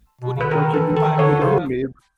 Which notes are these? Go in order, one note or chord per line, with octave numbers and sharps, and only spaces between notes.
B2
C#3
D3 B4
D#3 A#4
E3 A4
D#3 A4
D3 C#5
C#3 C5